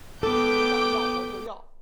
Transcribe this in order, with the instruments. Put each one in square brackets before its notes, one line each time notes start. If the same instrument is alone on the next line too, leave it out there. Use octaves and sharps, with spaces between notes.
[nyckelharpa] B3 G5 [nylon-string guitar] A4 [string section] D6 G6